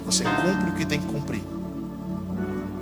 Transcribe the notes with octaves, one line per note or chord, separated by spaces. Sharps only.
D3 D#4 F4 C5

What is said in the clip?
Você cumpre o que tem que cumprir.